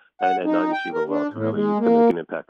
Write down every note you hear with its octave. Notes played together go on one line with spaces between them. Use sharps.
F#5
D#4
G5
A#4
D4
A2
G#3
A#3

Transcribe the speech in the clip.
and, and non-yeshiva world to really to make an impact.